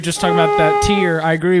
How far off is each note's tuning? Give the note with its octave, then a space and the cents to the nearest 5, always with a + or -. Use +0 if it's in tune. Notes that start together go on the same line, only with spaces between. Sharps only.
G#4 -10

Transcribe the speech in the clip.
just talking about that tier. I agree